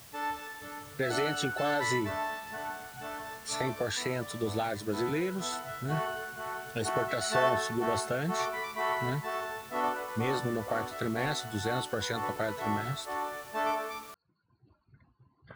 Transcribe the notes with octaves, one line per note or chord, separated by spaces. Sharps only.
D4 A4 A5
D4 A4
E5
D4 A4 F#5
D4 A4 A5
B5
A3 D4 A4 A5
A5
A3 D4 A4 F#5
F#5
A3 D4 A4 A5
A3 D4 A4 D6
B3 E4 A4 B5
D5
B3 E4 A4
B3 E4 A4 B4
B4
B3 E4 A4 E5
F#5
E5
A3 F#4 A4 F#5
A3 F#4 A4 F#5
A3 F#4 A4 F#5
E5
F#5
A3 F#4 A4 A5
A3 F#4 A4
A3 F#4 A4
D6
B5
D6
A3 F#4 A4 B5
A3 F#4 A4 A5
B3 D4 F#4 A4 E5
D5
B4
B4
B3 D4 F#4 A4 D5
B4
B3 D4 F#4 A4 D5
E5
B3 D4 F#4 A4 E5
E5
F#5
A5
D4 F#4 A4 F#5
B4
D4 F#4 A4 D5
B4
A4
B4
D4 F#4 A4 E5
D4 F#4 A4 D5
A3 D4 A4 A5
D6
D6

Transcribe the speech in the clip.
Presente em quase 100% dos lares brasileiros, né? A exportação subiu bastante, né? Mesmo no quarto trimestre, 200% no quarto trimestre.